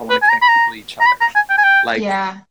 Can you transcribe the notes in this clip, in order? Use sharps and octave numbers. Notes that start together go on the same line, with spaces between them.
B4
G#5
A#5
B5
A#5
A#5
B5
A#5
G#5
G5
G#5
G5